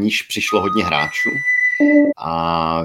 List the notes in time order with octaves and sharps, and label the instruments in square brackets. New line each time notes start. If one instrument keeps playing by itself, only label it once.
[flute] D#6
B6
[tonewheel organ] D4